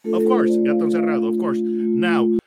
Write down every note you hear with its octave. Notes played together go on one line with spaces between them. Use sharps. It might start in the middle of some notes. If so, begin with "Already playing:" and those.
A3 D4 F4 A4
C5
D5
F5
A3 F4